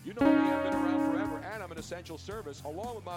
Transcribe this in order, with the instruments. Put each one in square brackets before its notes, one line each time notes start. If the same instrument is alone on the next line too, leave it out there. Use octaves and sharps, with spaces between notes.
[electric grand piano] C#4 D#4